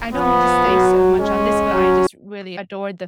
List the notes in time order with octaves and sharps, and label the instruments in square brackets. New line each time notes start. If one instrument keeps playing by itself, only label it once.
[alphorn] F3 [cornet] B3
[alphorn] F#3
[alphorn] G#3 [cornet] C#4
[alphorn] F#3